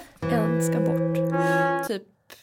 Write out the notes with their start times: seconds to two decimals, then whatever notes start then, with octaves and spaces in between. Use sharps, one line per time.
0.22 E3 C5
1.32 C#4 F4